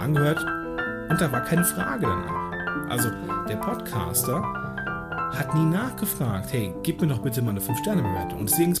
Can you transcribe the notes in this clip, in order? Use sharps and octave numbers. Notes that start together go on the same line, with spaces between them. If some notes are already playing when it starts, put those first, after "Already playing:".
Already playing: F2
E3 E6 G6
E3 F6
E6 G6
B3
F6 A6
A2
D2 E6 G6
A3 E6 G6
D2 E6 G6
A3 E6 G6
F2 C6 E6
F2 C6
B5 D6
F2 A6
G6
D6 F6
D3
G2 E6 G6
F3
C6 E6
A3
B5 D6
F3
B2 A5 C6
C2
D6
C6
C2 B5 D6
D6 F6
C2
G6
E2 D6 F6
E2 F6
C6 E6
C3
A5 C6
G3
C2
G3
C3
B3
G2
G2
A3
G2
D3 A5
F2
A5
F2 G5
D3
G5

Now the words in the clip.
angehört und da war keine Frage danach. Also der Podcaster hat nie nachgefragt, hey, gib mir doch bitte mal eine 5-Sterne-Bewertung. Und deswegen ist